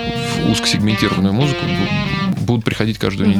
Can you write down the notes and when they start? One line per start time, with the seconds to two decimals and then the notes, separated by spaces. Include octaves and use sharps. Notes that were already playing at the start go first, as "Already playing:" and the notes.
Already playing: A#3
0.89 G3
1.41 F3
1.67 F3
1.86 G#3
2.05 G3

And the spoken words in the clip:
узкосегментированную музыку, будут приходить каждую угу.